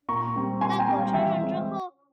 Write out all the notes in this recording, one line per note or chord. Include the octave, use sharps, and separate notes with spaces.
A#2 A#5 C#6
G3 C4
A#2 G#5 C6
G5 A#5
G3 C4
F5 G#5
E3 E5 G5
G#3 C4